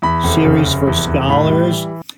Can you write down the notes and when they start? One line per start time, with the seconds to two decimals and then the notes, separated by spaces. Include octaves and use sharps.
0.02 E2 B5
0.24 F1
0.45 C#3
0.65 F1
0.87 E2
1.07 F1
1.29 A2 B5
1.49 G3
1.71 E3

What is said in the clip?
series for scholars,